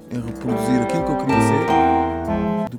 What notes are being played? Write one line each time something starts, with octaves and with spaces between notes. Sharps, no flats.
C2
G3 A3
C4
A2 G4 A#4 A5
E2 C4 F#5 G5
F3 G#3 E5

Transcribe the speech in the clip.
em, reproduzir aquilo que eu queria ser do